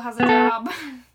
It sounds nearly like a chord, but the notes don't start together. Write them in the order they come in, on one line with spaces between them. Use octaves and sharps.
B3 G#4 F#4 A4